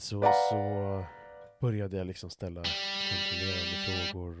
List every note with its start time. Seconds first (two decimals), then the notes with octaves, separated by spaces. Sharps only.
0.22 B4 D5 F5 F#5 A#5
2.65 G3